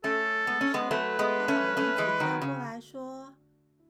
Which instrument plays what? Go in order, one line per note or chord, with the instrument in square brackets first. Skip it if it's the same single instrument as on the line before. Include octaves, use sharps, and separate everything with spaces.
[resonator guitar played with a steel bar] A3 C#4 [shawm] A4
[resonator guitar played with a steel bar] B3
C#4
G#3 B3
[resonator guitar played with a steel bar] F#3 A3 [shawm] B4
[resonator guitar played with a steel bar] G#3 B3
A3 C#4
A3 C#4
E3 G#3
D#3 F#3
C#3